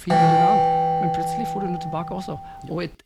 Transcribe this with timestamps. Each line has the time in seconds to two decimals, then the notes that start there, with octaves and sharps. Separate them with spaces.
0.10 E3 G5